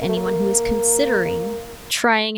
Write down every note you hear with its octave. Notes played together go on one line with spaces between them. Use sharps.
A#3
A3
A#3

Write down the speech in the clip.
anyone who is considering trying